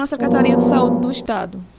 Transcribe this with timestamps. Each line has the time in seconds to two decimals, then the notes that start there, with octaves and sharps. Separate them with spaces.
0.21 G2 F3 F#3 A#3 B3